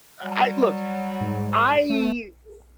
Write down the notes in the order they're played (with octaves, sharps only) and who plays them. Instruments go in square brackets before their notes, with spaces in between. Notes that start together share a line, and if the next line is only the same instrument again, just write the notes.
[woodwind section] F#3 G3
[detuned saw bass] G#2
A3